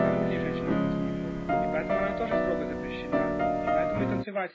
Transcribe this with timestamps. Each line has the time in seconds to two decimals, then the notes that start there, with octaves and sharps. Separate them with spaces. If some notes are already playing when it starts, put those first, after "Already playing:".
Already playing: C3 F3 G#3 B3 D5 E5
0.67 C#3 F3 G#3
1.49 D3 F#3 A#3 D#5 F5
1.90 D5 E5
2.31 D#3 F#3 B3 D5 E5
3.12 D3 F#3 A#3 D5 E5
3.39 D#5 F5
3.67 D#5 F5
3.95 A#2 G3 C4